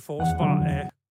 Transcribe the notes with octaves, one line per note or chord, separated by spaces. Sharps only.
E2 F#5
D3 F#3
E2